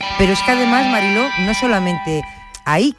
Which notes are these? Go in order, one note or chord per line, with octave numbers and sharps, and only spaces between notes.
G5 B5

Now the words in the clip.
Pero es que además, Mariló, no solamente ahí,